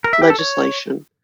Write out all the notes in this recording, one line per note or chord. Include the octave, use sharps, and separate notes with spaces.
A#4
E5
G4
A4
C#5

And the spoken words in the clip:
legislation